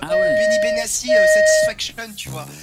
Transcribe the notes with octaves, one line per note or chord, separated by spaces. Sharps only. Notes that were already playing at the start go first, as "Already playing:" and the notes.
D#5
D#5